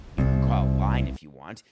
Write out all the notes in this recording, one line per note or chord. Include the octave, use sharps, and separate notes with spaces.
C2